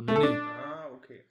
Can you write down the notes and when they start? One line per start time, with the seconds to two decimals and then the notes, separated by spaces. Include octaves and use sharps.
0.08 A3
0.16 A4
0.23 D4